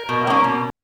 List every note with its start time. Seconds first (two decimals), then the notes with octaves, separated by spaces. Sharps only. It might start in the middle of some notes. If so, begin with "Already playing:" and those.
Already playing: A#4
0.09 B2
0.27 A#3 C#4
0.44 B2